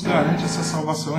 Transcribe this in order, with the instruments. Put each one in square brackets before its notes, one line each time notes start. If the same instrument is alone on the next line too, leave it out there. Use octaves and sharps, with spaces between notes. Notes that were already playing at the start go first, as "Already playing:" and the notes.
[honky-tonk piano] D2 C#3 E3 F#3 G3